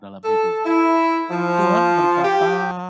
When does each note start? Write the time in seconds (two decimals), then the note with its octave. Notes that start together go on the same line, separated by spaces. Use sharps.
0.25 A4
0.66 E4
1.31 F3
2.24 G4